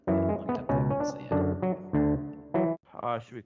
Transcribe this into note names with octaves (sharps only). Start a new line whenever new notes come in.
F#2 E3 F#3
G#3
B3
C#2 B2 C#4
C#4
D4
F#2 D3 D4
F#3
D2 D3
E3 F#3